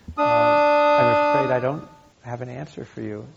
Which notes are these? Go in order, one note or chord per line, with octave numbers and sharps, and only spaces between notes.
D4 D#6